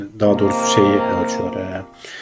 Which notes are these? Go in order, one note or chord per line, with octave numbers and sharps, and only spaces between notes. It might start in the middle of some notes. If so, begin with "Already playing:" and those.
C3 D#3 F3 A#3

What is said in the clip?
daha doğrusu şeyi ölçüyorlar. E,